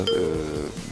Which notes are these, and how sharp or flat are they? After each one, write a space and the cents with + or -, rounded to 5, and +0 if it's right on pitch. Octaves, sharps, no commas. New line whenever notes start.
A#4 -35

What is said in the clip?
Uh,